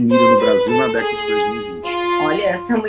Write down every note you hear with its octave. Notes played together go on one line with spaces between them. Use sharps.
C5
B4
A4
G#4
F4